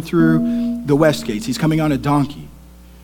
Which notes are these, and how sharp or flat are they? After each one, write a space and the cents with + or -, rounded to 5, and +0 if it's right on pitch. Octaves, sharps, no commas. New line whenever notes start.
A#3 +30
A#3 -25